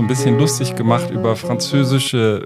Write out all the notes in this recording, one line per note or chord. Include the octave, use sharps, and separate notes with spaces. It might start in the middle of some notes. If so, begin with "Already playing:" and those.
Already playing: B2
C#3
F#3
F3
F#3
C#3 F3
F3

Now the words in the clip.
ein bisschen lustig gemacht über französische